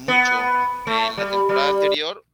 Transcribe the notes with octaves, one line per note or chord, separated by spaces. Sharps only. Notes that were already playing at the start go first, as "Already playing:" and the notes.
B3
A3
G3
G3